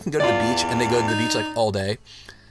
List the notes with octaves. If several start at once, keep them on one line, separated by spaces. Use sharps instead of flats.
E2 F4 D5
D#4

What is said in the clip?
can go to the beach and they go to the beach like all day.